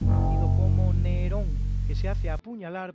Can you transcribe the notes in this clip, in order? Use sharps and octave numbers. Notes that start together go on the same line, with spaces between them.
F#1 F#2